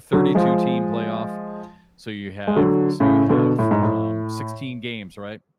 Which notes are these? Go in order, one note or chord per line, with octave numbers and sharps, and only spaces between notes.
D3 F#3
F3 G#3
G#3
D3 F#3
A2 C#3
B2 D3
A2
G#2
A2